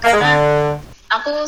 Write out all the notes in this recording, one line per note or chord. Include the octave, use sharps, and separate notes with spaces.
A#3
G#3
D3